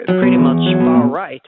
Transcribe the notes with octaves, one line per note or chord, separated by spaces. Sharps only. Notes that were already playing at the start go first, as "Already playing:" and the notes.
F#3
B2
E2
E2
F#3
B2
A#2